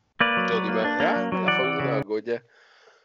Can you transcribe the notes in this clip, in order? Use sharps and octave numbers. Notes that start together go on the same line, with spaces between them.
A#3 B4 D5
F#3
F#3
A#3
D4
A#3
F#3
F#3
E3 D5 F#5
E3
C#3